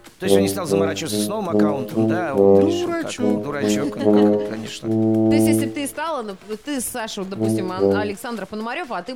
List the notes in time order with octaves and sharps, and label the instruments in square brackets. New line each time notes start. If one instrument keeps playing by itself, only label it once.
[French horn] G2
G2
G#2
G#2
A2
G2
G#2
G#2
G#2
A2
A2
G2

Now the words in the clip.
То есть он не стал заморачиваться с новым аккаунтом, да? Вот решил так. Дурачок. Дурачок, ну как, конечно. То есть, если бы ты стала, ты, Саша, вот, допустим, Ан- Александра Пономарев, а ты